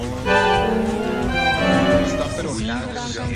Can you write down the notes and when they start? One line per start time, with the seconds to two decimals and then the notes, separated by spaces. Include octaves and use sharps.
0.24 G#4 B4 D5 G5 A5
0.59 D#3 A3
0.98 F#3 B3 F5
1.27 C5 G5
1.58 F#3 C4 C#4 D5 E5
1.94 D#5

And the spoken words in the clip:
No, no, no, no está, pero Sí, nada.